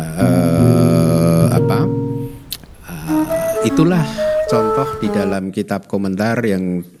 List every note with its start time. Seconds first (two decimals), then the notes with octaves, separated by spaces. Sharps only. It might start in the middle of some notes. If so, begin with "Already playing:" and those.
0.20 B2 B3 C4 F5
0.58 A#2 B3 F#4
0.82 B3
1.41 A#2 C#3
1.56 D#3 C#4 A#4
3.08 D#4
3.29 E5
3.55 A4
3.69 C#4
3.91 A3
4.17 D#5
4.48 A4
5.03 G#3